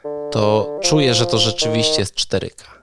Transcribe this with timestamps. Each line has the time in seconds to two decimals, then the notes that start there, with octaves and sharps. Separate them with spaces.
0.05 D3
0.78 G3
0.83 F3
1.62 D#3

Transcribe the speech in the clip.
to czuję, że to rzeczywiście jest 4K.